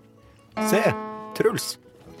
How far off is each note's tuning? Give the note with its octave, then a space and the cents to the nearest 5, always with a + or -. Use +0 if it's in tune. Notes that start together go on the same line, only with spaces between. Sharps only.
A3 -35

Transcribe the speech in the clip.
Se, Truls.